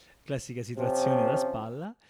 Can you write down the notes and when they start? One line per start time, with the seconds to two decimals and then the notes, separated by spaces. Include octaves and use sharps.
0.77 C3 F3 C#4